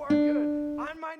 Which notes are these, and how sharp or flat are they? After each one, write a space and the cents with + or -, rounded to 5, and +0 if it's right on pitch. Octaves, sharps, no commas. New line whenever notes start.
D4 +10